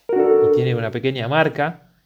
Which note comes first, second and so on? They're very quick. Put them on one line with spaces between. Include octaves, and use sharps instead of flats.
A#4 F#4 D4 A4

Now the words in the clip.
y tiene una pequeña marca